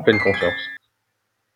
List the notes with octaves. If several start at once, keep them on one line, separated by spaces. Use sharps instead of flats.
C7
B6
D7
G#6
A6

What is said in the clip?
pleine confiance?